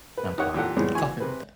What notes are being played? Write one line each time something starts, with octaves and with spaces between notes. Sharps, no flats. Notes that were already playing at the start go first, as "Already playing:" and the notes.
B4
D#4 G4 C#5 F#5
A#2 E3 G4 A4 F#5
A2 C#3 E3 G3 G#3 B3
B2 E3 G#5 C#6
C3 B4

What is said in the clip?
なんかな、カフェみたいな。